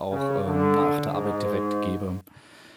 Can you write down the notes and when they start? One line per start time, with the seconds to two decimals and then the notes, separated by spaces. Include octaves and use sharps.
0.10 C#3
0.46 D3
1.12 G#2